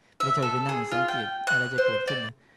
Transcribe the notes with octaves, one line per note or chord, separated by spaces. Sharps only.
E5
A4
G#4
F4
G5
F#6
C5
D5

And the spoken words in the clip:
ไม่ใช่ไปนั่งสังเกตอะไรจะเกิดขึ้นนะ